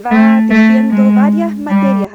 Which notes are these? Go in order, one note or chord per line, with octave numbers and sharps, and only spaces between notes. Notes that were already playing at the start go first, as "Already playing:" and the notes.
A3
A3
G#3
G3